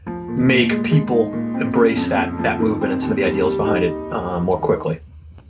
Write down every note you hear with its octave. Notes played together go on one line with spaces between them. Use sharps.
F3
A#2
A#2
G#3
G#3
D#4
A#2
C4
C#3
F2
F2
F3
D#3
C4
D#2
G3
G3
D#4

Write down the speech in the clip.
make people embrace that that movement and some of the ideals behind it uh, more quickly.